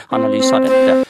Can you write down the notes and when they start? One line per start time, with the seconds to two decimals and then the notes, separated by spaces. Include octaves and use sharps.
0.12 C4
0.40 C4
0.69 C4